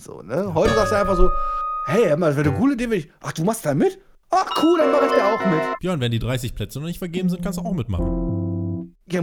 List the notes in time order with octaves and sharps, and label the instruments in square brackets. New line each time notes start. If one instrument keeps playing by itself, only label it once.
[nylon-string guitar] C#5 D5 [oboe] D#6
[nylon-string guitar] G2
[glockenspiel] B5 E6
[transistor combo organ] C4 F#4 E5 [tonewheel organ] A#4 C#5 D5
[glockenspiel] C6 A6 C7
[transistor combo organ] C4 F#4 A#4 [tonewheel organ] E5
[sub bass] F3
[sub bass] F1 [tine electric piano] F3 C4 E4
[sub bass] G2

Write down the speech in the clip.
so. Ne? Ja, Heute sagst du einfach so, hey, das wäre eine coole Idee, wenn ich, ach, du machst da mit? Ach cool, dann mache ich da auch mit. Björn, wenn die 30 Plätze noch nicht vergeben sind, kannst du auch mitmachen. Ja,